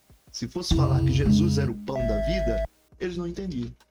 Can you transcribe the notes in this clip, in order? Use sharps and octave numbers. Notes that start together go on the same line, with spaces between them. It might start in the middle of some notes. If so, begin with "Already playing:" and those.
C2 F2 C#3 E4
G#3 D4
G#1 E5